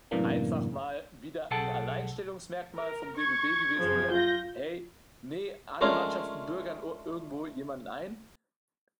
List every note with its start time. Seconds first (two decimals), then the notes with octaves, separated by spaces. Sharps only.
0.11 F#2 A2 C3 E3 A#3 D4
1.51 B1 G#4 A4 F#5 G5 A5
2.74 A#4
3.17 C#6 G#6
3.78 F#2 C#3 F3
4.10 F4 G6 A#6
5.81 G#3 A3 C#4 D4 F4 A#4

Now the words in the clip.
einfach mal wieder ein Alleinstellungsmerkmal vom DBB gewesen und sagt, hey, nee, alle Mannschaften bürgern irgendwo jemanden ein.